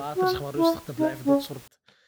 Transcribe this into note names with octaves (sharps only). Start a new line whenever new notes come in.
F#4
E4
D#4
C#4